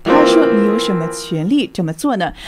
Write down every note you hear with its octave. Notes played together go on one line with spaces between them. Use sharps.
E3 F3 A#3 C4